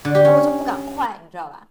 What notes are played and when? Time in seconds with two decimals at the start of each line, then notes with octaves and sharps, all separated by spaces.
0.05 D3
0.15 G4
0.25 C#4